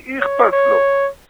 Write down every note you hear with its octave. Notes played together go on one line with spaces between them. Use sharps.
C#5
C#5